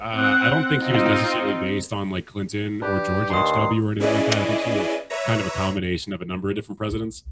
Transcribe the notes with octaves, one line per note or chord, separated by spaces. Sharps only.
C4 F#5
C4 D#4 F4
D4 G4 B4
D#2 A#5 C6 D#6
C#4 E4 G#4 B4 D5 D#5
B4 C#5 E5 A#5